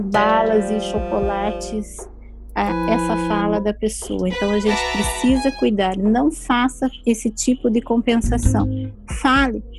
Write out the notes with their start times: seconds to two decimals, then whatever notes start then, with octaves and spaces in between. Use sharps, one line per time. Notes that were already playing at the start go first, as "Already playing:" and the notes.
0.14 F3 G3
2.68 F3 E4 B4 G#5
4.31 B4
4.66 F#4 B4 E5 A5 A#5 D6
5.35 G#5
8.24 A1 A#3
8.43 G#2 C4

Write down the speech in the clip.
balas e chocolates a, essa fala da pessoa. Então a gente precisa cuidar, não faça esse tipo de compensação. Fale,